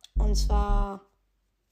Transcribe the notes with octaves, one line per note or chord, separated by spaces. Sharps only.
G1
A1
D1